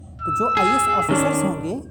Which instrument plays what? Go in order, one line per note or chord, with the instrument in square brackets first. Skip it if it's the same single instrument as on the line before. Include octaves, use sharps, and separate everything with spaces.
[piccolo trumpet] E6
[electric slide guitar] G#4
D#3 C#4 D4